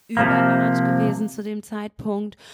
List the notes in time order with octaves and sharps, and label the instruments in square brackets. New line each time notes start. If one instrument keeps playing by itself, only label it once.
[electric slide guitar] C3 F3 A#3